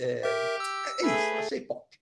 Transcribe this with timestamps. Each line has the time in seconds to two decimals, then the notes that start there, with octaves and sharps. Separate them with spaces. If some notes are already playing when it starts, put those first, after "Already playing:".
0.23 G4 A#4 E5
0.60 E6
1.03 A3 G#4 B4